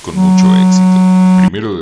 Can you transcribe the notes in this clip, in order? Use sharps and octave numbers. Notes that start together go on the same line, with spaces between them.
F#3